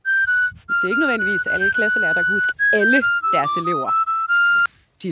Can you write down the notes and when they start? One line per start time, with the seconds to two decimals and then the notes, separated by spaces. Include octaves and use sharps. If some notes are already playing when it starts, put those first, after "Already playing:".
0.06 G6
0.27 F#6
0.70 F6
0.90 F6
1.19 F#6
1.46 F#6
1.60 G6
1.74 F#6
2.59 G#6
2.80 G6
3.02 F6
3.23 E6
3.44 D6
3.64 D#6
3.86 E6
4.07 E6
4.28 F6